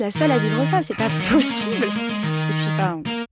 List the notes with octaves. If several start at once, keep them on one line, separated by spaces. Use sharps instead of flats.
D#3
C#3
D#3
F#3
G#3
C#4
A#3
G#3
F#3
G#3
A#3
G#3
D#3
A#3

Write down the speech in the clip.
la seule à vivre ça, c'est pas possible. Et puis enfin